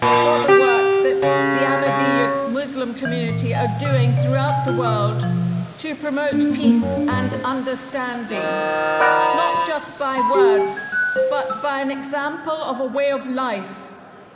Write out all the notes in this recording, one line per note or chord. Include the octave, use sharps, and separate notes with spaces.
A#2
G4
C#3
C#3
E3
A#2
G#5
C3
D5
G#5
F4
B2
F3
D4
C4
A#3
F#2
D4
G2
C5
D#3 F3
A#4 D5 F#5 B5
B5
G4
G#5
G#6
F#6
C5
E6